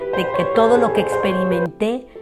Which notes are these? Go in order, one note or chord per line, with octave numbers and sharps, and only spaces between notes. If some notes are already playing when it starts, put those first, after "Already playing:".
Already playing: G4 B4
C5
C#5
A4
G#4
C5
C5
C#5
B4